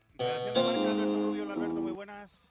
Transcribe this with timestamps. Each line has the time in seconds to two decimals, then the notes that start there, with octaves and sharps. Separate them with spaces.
0.20 B2
0.55 A#2 C4 C5 F5
0.75 G#2
1.55 E2